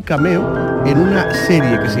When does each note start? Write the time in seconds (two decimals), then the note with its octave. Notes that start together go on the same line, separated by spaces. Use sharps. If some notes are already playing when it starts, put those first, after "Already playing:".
0.18 F2 F6
0.37 C3 E3
0.56 F2 G6
0.76 C3 E3
0.95 F2 G#6
1.05 G6
1.15 E3 G#6
1.34 F2 A#6
1.53 E3
1.60 G#6
1.72 G#2 G6